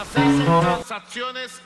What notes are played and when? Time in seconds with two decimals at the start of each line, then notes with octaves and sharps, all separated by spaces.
0.16 C#3
0.46 E3
0.61 F3